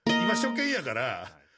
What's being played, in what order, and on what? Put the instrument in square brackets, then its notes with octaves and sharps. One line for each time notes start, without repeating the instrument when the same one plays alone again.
[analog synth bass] A#3 [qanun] A#4 D#5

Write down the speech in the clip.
今初見やから、はい